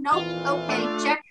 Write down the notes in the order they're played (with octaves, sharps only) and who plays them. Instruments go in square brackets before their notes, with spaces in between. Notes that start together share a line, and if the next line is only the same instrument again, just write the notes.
[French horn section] F2 A#2 E3 [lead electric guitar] F4
[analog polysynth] A3 D4